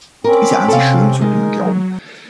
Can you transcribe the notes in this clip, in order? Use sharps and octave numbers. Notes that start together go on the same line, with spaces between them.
C4 C#4 A#4 B5 D6
C3 A4 F5
G#3 D#4 G#4 A#4
F#3